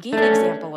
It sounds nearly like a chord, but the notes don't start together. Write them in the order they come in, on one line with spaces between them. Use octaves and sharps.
A3 D4 C#4